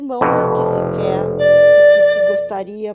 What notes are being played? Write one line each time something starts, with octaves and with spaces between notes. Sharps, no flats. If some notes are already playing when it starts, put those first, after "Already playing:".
F1 F2 B2
D5